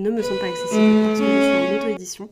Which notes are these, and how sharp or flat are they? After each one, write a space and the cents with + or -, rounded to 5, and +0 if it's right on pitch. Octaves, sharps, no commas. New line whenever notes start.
B4 +0
A3 -35
C#4 +0